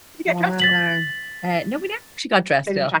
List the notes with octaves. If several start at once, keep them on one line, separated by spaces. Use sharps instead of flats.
A6 B6 F#7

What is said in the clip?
you get dressed up? Uh, no, we never actually got dressed in up.